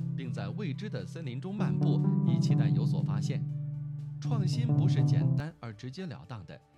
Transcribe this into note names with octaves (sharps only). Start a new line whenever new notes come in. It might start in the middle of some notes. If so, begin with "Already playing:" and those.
Already playing: C3 E3
D3 F#3
D3 F#3
E3 G3
C3 E3
B2 D3
D3
A2 C3
B2
D3
A2 C3
B2 D3
C3 E3